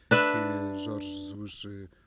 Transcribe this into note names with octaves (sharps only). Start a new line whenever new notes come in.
D4 B4 E5